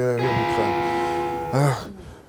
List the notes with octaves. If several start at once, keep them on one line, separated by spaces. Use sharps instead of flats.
F4 G#4 B4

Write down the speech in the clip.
l'arrière du crâne. Ah,